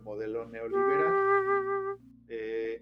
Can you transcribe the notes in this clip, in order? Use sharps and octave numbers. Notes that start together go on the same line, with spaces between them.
G4